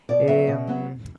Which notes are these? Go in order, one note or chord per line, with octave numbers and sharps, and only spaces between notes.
B2 D5
F#3 B3 E5
B2
F#3 B3